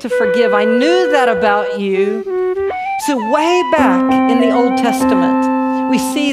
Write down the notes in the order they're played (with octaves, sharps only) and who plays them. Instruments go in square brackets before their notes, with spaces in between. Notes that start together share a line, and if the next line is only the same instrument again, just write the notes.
[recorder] B4
G4
G4
F#4
G4
F#5
G5
A5
B5
A5
B5
[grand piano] C4
[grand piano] C4 [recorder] G5
[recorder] E5
F#5
G5
G5
[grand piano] C4 [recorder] A5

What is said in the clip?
to forgive. I knew that about you. So, way back in the Old Testament, We see